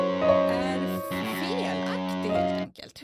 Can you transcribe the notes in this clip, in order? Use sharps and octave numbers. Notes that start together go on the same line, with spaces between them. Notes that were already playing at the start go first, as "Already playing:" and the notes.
Already playing: F#2 C5 C#5
D#5
C#5
F#2
A2
F#2
D#5
F5